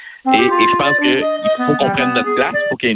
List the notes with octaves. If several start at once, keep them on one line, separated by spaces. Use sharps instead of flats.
C4
G4
F4
D5
D4
D#5
D#5
B3
G3
B3
G#4
D5